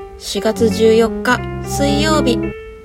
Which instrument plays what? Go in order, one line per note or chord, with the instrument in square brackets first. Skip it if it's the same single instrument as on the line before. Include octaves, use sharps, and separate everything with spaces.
[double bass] F#2
G#3
C2
[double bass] C2 G#3 [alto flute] G5
[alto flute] E4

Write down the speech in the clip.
4月14日水曜日。